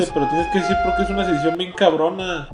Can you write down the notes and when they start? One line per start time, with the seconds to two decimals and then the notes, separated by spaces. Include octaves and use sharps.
0.13 G#5
0.61 F5
1.10 F5